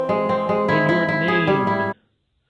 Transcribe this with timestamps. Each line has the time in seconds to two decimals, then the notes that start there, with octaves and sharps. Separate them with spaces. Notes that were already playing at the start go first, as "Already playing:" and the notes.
Already playing: E3 C4
0.09 G#3
0.29 C4
0.49 G#3
0.69 E4
0.89 E4
1.08 E4
1.28 G#4
1.47 G3
1.67 E4